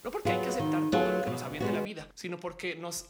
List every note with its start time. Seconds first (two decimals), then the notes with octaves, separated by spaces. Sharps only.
0.25 F#3 B3 F4 G#4
0.59 D#3
0.93 F#3 B3 F4 G#4
1.27 B2
1.60 G#3 B3 F#4